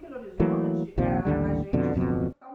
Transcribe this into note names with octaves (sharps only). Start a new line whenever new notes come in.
E3 F#3 A3 A#3
A#1 D#2 C3 F3
A1 D#2 D3 G3
F2 B2 D3
D1 F2 B2